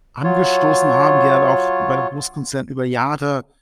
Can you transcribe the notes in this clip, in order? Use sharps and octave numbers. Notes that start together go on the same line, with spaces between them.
F#3 F4 C#5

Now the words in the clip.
angestoßen haben, die dann auch bei einem Großkonzern über Jahre